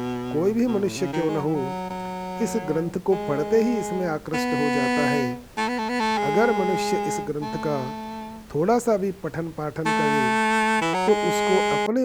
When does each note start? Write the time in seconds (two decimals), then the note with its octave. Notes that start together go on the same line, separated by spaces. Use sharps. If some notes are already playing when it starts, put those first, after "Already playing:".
Already playing: B2
0.67 B2
0.82 A2
0.98 C#3
1.13 D#3
1.29 G#3
1.37 F#3
1.46 E3
1.55 F#3
1.90 F#3
3.12 G#3
4.34 B3
5.57 A3
5.68 B3
5.79 A3
5.89 B3
6.00 A3
6.18 G#3
7.41 A3
9.86 A3
10.81 E3
10.94 F#3
11.09 G#3